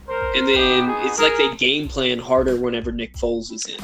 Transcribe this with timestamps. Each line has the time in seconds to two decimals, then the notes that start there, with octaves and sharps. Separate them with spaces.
0.08 A#4 C5
0.55 B3 D#4 F#4 G4
0.86 G#4
1.17 G#4 A#4